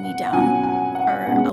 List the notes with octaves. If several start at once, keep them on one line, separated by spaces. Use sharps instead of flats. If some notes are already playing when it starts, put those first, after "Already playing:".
Already playing: B2 F#5
F#5
B2 F#3 C#4 G#5
G#5
F#5
B2 G#3 C#4 F#5